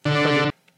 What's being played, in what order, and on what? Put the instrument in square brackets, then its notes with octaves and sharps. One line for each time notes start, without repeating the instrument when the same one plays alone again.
[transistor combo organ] D3